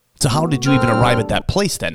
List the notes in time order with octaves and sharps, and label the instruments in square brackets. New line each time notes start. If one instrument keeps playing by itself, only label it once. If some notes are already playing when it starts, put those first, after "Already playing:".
[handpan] A3 B3 F#4
[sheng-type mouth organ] C4 F6 [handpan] A4 A#4
[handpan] G3 D4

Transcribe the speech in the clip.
So how did you even arrive at that place then?